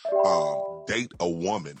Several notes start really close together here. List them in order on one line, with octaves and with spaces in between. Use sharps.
E5 D5 G4 G5 B5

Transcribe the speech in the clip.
um, date a woman.